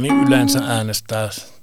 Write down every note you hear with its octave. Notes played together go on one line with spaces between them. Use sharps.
C#4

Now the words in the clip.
niin yleensä äänestää,